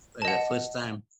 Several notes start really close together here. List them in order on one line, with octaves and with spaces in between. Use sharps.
A5 D#5 F#5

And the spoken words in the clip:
uh, the first time